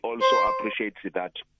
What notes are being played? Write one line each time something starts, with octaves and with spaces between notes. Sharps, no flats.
C5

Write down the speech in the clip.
also appreciate that